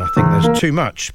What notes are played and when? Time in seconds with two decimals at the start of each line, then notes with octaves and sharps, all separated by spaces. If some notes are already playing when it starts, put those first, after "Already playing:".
Already playing: E6
0.17 E2
0.43 A#3